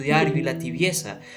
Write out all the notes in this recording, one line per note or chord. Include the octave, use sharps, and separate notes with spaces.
A3
G4
E3